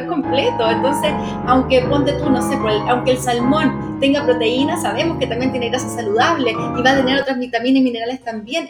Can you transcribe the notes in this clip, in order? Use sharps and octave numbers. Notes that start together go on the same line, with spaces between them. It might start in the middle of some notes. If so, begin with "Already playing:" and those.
Already playing: E3 F#5
A1 A2 F3 A3 D4 G#5
A#5
B1 A2 E3 G#3 A#5
A5
A#5
F#1 F#2 D3 F3 G#3 B5
D#2 D3 G3
D2 C3 D#3 F#3 B3
A2 E3 G#3 C4
D6
C#6
C#2 B2 G#3 C4 D#4 C6
C#6
C#2 B2 G3
C#2 B2 G#3 C#4 E4 C6
B5
C6
A#1 G#2 D#3
G#2 D#3 G3 A#3 D#4 B5
B1 A2 E3 G#3 A#5
B5
E2 C#3 F#3 A#3
A2 F3 G#3 C4
A2 F3 A3 D4 C#6
A2 E3 G3
C#6
F2 C#3 F#3 A#3 D#4 D6
E6
F6
B1 B2 G3 B3 D#4 F#6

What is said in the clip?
es completo. Entonces, aunque ponte tú, no sé, aunque el salmón tenga proteínas, sabemos que también tiene grasa saludable y va a tener otras vitaminas y minerales también.